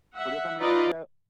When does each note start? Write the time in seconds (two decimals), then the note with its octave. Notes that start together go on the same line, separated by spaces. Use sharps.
0.15 E5 F#5
0.59 D#4 F4 B4 D5 D#5 F5